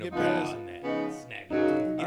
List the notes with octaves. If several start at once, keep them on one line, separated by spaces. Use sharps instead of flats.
C#3 F3 B3 D#4 F4
C#3 F3 B3 D#4
F#2 C#3 F#3 D#4